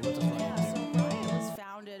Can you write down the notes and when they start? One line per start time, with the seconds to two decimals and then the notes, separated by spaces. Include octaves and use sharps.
0.03 D4 C5
0.20 E3 D5
0.39 A3 E5
0.57 E3 F#5
0.75 D4 E5
0.94 E3 D5
1.11 A3
1.23 D5
1.28 E3